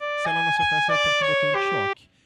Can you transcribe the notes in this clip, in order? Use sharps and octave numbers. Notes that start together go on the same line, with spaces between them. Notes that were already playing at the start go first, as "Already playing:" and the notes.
Already playing: D5
G#5
G#5
D5
C#5
G4